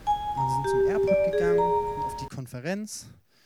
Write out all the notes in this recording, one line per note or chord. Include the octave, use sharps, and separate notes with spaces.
G#5
A#5
G4
D5
G#4
A#5
A#5